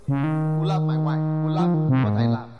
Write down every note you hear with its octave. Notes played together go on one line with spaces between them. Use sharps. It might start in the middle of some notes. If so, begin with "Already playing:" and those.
C#3
D#3
F3
D#3
C3
G#2
A#2